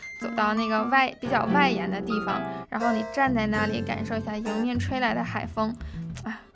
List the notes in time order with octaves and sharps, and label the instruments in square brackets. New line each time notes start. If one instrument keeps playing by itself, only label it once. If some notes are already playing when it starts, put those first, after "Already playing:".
[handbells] C7
A#3
C#6
D6
B3
[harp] G1 C#2 C3
F#3 G#3 A3 B3 E4 G4
D#6 F6
C3 C4 E5 F#5 G#5 D6
[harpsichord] A#3 C5 E5
[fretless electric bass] C2
[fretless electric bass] F#1 G2 B3 [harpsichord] A4 C5
[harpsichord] G2 A4 A#5
[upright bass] F#2
G#3
F3
A2
E2
D#2
D2
E3
E1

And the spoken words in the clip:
走到那个外比较外沿的地方，然后你站在那里感受一下迎面吹来的海风，啊，